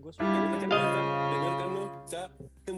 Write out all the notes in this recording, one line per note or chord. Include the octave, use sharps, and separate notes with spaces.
G3 D4 E4 F4
C#3 F4 G#4 C5 D#5 F5